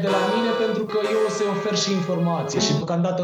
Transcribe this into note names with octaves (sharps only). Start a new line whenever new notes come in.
C3 A#3 E4 B4 D6
G4 G#4
F#3 C4 F#4
F#3 G#3 A3